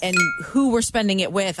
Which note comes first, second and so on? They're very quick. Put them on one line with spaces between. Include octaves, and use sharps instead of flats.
D#7 F6 C#7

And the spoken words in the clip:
and who we're spending it with.